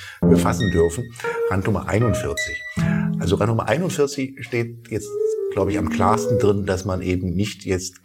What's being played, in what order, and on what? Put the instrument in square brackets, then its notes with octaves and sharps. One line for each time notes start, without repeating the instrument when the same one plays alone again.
[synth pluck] F2
A#6
A#4
D#5
B6
[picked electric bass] E3 G#3
[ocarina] G#4
A4
G4
D#4
A#3
G#4
B4
F#4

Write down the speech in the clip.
befassen dürfen. Randnummer 41. Also Randnummer 41 steht jetzt glaube ich, am klarsten drin, dass man eben nicht jetzt